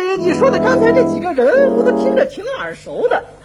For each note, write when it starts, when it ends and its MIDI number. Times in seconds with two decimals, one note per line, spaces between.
0.18 1.27 43
0.18 1.27 52
0.18 1.27 56
0.18 1.27 59
0.18 1.27 64
1.55 2.20 55
1.55 2.20 58
1.55 2.20 61
1.55 2.20 64
1.55 2.20 68
1.55 2.20 70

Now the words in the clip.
你说的刚才这几个人，我都听着挺耳熟的。